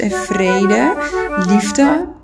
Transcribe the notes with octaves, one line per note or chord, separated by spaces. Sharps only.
F#4 D5
F#4
B4 F#5
F#4
B4 F#5
D4
F#4 A4 F#5
D4
F#4 A4 F#5
D4
B4 E5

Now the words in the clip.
en vrede, liefde,